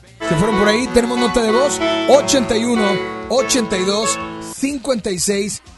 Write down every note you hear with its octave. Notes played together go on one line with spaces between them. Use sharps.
A2 E3 E4 A4
F#4 B4
B2 F#3
F#4 B4
A2 F#3 F#4 B4
E4 A4
A2 F#3
A2 F#3 F#4 B4
A2 E3 A4 C#5
A4 C#5
A2 E3 A4 C#5